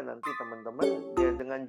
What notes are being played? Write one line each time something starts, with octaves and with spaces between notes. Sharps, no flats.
C6 D6 D#6 A6 B6
C#4 G4 A4 C#5
C2 F4 A5 D#6